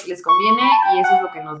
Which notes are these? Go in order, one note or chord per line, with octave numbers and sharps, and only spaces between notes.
C#6
B5
A5
G5
F#5